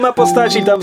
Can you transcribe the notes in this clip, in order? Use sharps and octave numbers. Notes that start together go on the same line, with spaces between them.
F3 G5
A#3
G3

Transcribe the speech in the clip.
ma postaci, tam